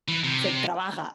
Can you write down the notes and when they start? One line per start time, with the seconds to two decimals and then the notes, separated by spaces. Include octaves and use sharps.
0.08 E3
0.24 C3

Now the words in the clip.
se trabaja.